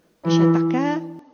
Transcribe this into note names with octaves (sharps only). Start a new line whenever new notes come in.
E3